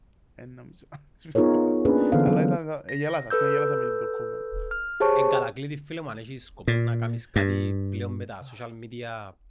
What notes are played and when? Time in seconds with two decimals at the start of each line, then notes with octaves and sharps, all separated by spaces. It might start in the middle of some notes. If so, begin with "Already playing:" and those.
1.35 B3 D#4 F4 G#4 A#4 C#5
1.85 A#3 C#4 D4 G#4 B4
2.12 D3 E3 B3 A4 C5 F5
2.27 D3 F#3
2.89 A#6
3.30 A4 B4 E6 G6
4.71 F6
5.00 G4 G#4 C5 C#5 A5 C#6
6.68 A#2
7.36 G2